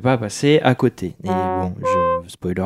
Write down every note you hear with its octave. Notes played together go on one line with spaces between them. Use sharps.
F#3
C5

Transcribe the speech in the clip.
pas passer à côté. Et bon, je, spoiler